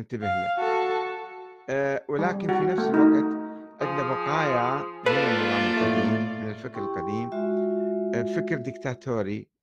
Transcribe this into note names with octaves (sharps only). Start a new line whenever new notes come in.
F5
F#4 A4
G3
F#4
A3
D#4
F3 G#4
A#3 F4 A4 B4 D5 A5
A2 A3
E4 G4 G5 C6 C#6
G#3 F4 F#4 E5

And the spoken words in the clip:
ننتبه له. ولكن في نفس الوقت عندنا بقايا من النظام القديم من الفكر القديم آه، فكر ديكتاتوري